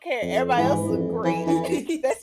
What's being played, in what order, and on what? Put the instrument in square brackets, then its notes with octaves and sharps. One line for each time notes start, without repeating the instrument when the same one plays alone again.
[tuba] F2
[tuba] G#2 [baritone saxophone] E3
[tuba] F2
[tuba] F2 [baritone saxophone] E3
[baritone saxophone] E3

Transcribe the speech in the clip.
care. Everybody else look great. that's